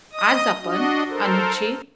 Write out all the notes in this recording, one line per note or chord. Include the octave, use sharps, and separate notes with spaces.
D#5 D#6
D4 F#4 D#5
A4 A#4 C5